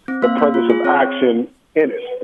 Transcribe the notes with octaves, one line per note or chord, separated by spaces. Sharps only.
C4
A#3 F5
A#3
F4
G#4
C4 C#5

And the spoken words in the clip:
the presence of action in it.